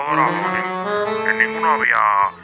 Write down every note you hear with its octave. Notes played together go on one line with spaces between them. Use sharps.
D#3
F3
F#3
F#3
G#3
A3